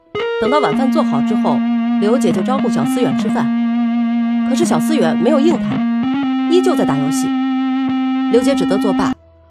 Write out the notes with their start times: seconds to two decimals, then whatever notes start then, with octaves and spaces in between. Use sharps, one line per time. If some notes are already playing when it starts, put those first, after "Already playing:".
0.15 G#4
0.19 A#4
0.45 G#4
0.72 A#3
2.31 G#3
2.58 A#3
2.84 C4
3.12 A#3
3.19 G#3
3.29 A#3
4.63 G#3
4.70 A#3
5.50 G#3
5.71 C4
5.77 A#3
6.04 C4
6.14 C#4
6.23 C4
7.89 C4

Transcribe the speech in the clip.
等到晚饭做好之后，刘姐就招呼小思远吃饭，可是小思远没有应她，依旧在打游戏。刘姐只得作罢，